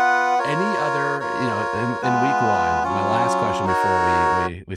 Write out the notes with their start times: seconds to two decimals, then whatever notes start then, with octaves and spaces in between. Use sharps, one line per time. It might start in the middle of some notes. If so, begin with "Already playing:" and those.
Already playing: B3 F4 B4 F#5
0.39 F4 A#4 C#5
1.20 F4 A#4 C#5
2.02 G#3 B3 F4 B4
2.83 F#3 C#4 F4
3.65 D#4 F#4 A#4 C#5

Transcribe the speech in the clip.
any other you know in, in week one, my last question before we we we